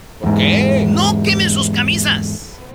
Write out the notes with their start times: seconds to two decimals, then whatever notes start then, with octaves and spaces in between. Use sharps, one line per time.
0.23 E2 G#2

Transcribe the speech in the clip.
¿Por qué? No quemen sus camisas.